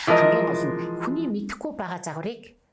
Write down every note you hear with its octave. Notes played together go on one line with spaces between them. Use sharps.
E3 F3 G#3 A#4 D#5